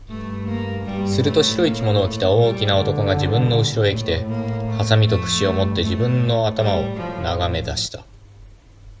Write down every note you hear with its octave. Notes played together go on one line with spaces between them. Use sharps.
G2 A3
A#3
G2 G3
A2 A3
A#3
A3
A#2 G3
D3
G3
A#2
A2 A3
A#3
A3
F2 A3
G2
A2 A3
G3
A2 F3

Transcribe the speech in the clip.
すると白い着物を着た大きな男が自分の後ろへ来てハサミと櫛を持って自分の頭を眺め出した。